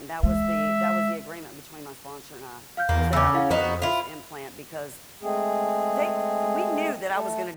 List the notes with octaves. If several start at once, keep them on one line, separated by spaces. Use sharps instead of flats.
E3 G#3 E5
F5 F6 G6
E2 A#3
C#3 C#4 D6 E6
E4 F5 F#5
F2 B3 D#4 F#4 C5
E4 F4
G#3 A3 C4 G#4
A3 A4